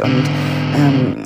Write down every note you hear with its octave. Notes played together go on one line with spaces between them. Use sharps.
G#2 D3